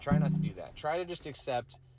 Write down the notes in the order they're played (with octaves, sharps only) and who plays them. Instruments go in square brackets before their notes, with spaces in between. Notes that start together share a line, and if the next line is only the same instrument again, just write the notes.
[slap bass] D#3 F#3 C#4